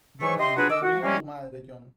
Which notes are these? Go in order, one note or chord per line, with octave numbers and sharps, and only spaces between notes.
G#2 E3 F#3 A3 C#5 C#6
G4 D#5 E5 C6
F#3 D4 F4 F#4 G#4 B4
D#5 D6 E6
F#4
C3 G3 G#3 A#3 C#4